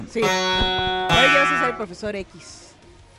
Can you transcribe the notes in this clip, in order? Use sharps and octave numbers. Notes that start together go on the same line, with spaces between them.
F#3
E3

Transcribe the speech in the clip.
Sí. Ahora ya vas a ser el profesor X.